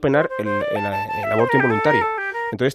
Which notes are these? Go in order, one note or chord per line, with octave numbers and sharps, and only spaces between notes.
C5
C5
C5
D5
A5
A5
A5
E5
C5
A#4
G4
A4
A#4
A4
G4
A#4